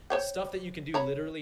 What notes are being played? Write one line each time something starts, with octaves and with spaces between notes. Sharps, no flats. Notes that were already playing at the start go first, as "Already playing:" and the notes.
C5 C#5 G5
C#5 A#5 B5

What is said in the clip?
stuff that you can do literally